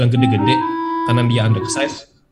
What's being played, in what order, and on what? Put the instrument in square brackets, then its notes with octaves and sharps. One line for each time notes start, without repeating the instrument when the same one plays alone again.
[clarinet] C4
C#4
D#4
E4
F#4
E4
D#4